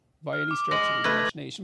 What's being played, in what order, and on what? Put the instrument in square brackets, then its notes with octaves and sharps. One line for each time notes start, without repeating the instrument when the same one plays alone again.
[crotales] F6
D6
[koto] G#3 [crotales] A#6 F#7
[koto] A3 B4 [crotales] G#6 A#6